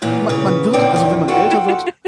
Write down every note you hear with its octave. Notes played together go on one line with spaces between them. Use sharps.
A#2 E3 B3 F4
C#3 B4
A#2 D3 C4 D5 G5
E2
F4 F#4 A4 F#5 G5